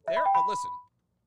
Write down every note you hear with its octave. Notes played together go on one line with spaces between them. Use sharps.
E5
B5
G5
B5